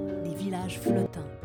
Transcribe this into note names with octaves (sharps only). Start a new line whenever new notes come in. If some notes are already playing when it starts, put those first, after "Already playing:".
Already playing: G3 D4
A#2 G3 A#3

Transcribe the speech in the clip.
des villages flottants